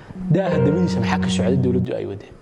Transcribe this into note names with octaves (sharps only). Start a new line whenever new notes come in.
F#3
C5
F#2 A#4
F#3
F#2
F#3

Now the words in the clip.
daaha dabadiisa maxaa ka socday dowladdu ay wadeen?